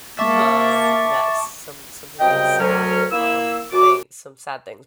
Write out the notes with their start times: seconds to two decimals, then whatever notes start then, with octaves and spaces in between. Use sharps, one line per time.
0.19 A#3 E5 A5 C#6 D6
2.19 C2 F#2 C#3 D#5 G5
2.58 D2 F#3 C#4 A#4
3.11 A#3 E4 E6
3.71 F#2 F#4 D6